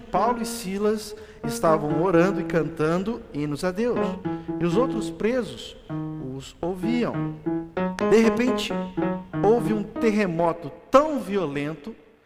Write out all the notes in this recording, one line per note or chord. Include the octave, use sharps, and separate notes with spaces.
G#3
A#3
A#3
G#3
E3
E3
G#3
F#3
E3
E3
E3
D#3
E3
D#3
E3
F#3
G#3
G#3
G#3
F#3
E3
F#3
D#3
D#3
E3
D#4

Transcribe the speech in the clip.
Paulo e Silas estavam orando e cantando hinos a Deus. E os outros presos os ouviam. De repente, houve um terremoto tão violento